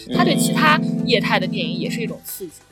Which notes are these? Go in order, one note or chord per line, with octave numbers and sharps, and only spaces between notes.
D#3 F3 A3 B3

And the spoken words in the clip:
它对其他业态的电影也是一种刺激。